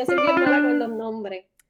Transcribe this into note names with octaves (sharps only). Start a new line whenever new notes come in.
F4
D5
E4
F4
D4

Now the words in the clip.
yo soy bien mala con los nombres.